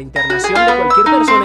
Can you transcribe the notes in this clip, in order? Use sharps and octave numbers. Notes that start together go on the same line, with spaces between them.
A#5
F#4
G#4
F4
B3
E6
D#4
C4